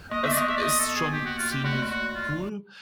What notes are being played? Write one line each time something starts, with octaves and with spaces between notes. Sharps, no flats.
A#3 D#5
B3 E5
D5
A#3 D#5
E5
D5
D#5
A4
G#4
G4
F#4
F4
G4
A3 F#4
A#3
A3
F#4
F4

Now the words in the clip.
es ist schon ziemlich cool.